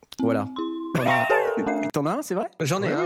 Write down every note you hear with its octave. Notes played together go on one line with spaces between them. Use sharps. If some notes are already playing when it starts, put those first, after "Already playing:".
C4
E4 C6
E5 F5 G5 A#5 C6 C#6
G4 A4 B4 C#5 G#5 A5
A4 A#4
A3 D4 A#4 E5 C7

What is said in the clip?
voilà. On a- T'en as un, c'est vrai J'en ai Ouais, un.